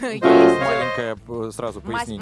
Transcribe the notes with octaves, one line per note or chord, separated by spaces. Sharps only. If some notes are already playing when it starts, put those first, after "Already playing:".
A#2 F#3 A3 C#4 F4 C5 D#5
C#5 F5
C5 D#5